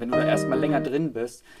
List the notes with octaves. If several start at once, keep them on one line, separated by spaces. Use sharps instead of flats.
D#3 D#5
G3
D#3